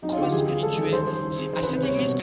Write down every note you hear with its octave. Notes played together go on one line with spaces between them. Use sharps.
F#3 D#4
F4
D3 G4
E3 G#4
C#3 G#4
G#3 A4
D#3
G#4
G3 C5
D#3
E3
C#3
D#3 C5
C3 B4
C5
G3 C#5
B2